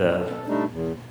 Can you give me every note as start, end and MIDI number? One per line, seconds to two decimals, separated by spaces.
0.18 0.47 69
0.48 0.65 55
0.48 0.65 57
0.48 0.65 62
0.48 0.65 63
0.71 0.92 40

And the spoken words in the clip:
uh,